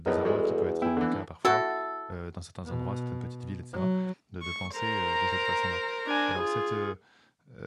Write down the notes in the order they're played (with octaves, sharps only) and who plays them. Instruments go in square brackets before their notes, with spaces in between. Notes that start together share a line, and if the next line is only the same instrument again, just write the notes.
[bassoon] E2 [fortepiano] A2 B3 D#4 [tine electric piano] A#4 D#5
[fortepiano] G3 G#3 [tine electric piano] F#4 [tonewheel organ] A4
[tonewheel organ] B3 [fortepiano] E4 [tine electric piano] G5 G#5
[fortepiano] D3 E3 [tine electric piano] D4 E4
[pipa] E4 A4 [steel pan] F#4
[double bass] B2
F#3
[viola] C#6
[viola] A#4 C5 [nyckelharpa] A#5
[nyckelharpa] D4 G#5
[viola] F4 [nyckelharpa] G#4